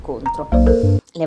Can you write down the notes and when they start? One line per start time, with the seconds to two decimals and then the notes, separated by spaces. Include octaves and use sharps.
0.26 A#5
0.52 B1 A#3 C5 D5
0.66 A4 A#4 C5
0.83 G2